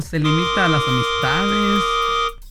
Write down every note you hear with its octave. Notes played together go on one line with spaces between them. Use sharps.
A#4 C6 D6 D#6